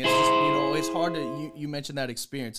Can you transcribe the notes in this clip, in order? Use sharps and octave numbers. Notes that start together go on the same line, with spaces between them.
E4 G#4 C5